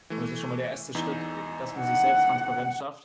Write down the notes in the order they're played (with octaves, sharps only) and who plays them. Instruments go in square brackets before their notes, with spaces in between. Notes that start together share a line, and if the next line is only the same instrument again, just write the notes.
[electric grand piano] E3 A3
E2 E3 D#4
[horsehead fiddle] F#5